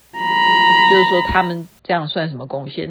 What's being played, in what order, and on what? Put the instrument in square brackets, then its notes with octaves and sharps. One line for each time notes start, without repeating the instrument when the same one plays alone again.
[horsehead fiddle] A#5 B5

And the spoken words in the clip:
就是说他们这样算什么贡献？